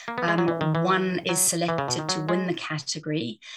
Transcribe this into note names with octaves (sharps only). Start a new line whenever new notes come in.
A#3
B3
G#3
F#3
E3
D#3
E3
F#3
E3
C#3
B2
D#3
F#3
G#3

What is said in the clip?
Um, one is selected to win the category.